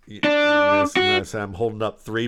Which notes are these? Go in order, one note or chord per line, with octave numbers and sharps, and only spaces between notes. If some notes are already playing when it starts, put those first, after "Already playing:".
D4
F#4